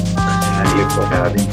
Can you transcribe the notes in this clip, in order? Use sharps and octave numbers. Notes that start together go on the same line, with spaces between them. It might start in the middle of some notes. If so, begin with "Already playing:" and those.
Already playing: F3
G4
D3 G#4
C3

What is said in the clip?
είναι. Λοιπόν, Για να δει.